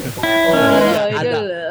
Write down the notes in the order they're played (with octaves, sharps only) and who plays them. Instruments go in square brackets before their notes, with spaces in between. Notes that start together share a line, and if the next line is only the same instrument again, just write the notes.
[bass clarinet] B2
[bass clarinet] A2 [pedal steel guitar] E4
[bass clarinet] F#3
[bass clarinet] A3 [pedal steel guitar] C#4
[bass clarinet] G#3
G#3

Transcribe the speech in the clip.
oh Dulu, iya ada dulu.